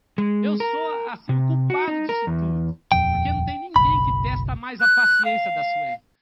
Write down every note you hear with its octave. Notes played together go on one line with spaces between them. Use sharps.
G#3
A#4
C3
F#4
D#4
A#4
E2
D#1 F2 G5
F#1 B1 B5
F#6
F5